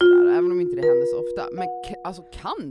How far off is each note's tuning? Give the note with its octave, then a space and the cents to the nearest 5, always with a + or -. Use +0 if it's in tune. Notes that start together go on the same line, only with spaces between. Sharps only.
F4 +25
B4 -40
F#5 -25